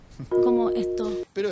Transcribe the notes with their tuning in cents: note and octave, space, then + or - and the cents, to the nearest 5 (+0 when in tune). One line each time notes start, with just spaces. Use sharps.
F#4 -45 A#4 +0 D#5 +0